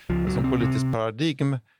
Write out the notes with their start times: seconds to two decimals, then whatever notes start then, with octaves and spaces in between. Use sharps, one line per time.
0.10 C#2 F3
0.27 F#3
0.35 C3
0.44 C4
0.61 C3 C4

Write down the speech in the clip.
men som politiskt paradigm